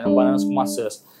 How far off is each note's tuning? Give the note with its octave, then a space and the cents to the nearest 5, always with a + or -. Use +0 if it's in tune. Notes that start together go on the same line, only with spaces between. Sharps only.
G#3 -35 D4 +0